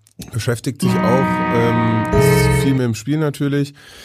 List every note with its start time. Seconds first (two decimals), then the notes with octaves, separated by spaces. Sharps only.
0.82 F2 B2 F#3 D#4
2.13 G1 C2 F3 G#4 A4 E5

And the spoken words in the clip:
beschäftigt sich auch, ähm, ist viel mehr im Spiel natürlich,